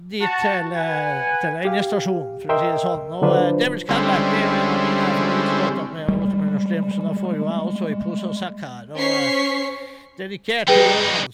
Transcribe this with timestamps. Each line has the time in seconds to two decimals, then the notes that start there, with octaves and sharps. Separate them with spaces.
0.21 F#4 A5
0.76 B4 F#5 G#5
1.65 G4 F5
2.49 A#4 D#5 E5 G5 C6 E6
3.22 D3 F#3 D4 F4 B4 C5
3.89 D3 G3 G#3 C4 C#4 E4
6.08 G3 G#3
8.96 C#4 C5 C#5 C#6 B6 C7
10.68 G3 D#4 G#4 B4 G5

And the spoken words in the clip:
dit til, eh, til endestasjonen, for å si det sånn. Og eh, 'Devil's Cadillac' det er jo en av mine favorittlåter med Watermelon Slim, så da får jo jeg også i pose og sekk her. Og eh, dedikert til Gjøran,